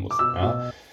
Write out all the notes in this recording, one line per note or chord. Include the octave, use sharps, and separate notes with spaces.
D6
B2 E6
B2